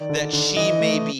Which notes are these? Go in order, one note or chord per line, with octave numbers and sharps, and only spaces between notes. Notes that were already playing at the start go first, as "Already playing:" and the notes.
Already playing: D#3 D5
D3
D3
E3 D#5
A3